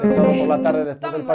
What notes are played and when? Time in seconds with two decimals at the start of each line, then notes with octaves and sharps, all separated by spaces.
0.04 G#3
0.10 C4
0.17 F#3
0.24 C4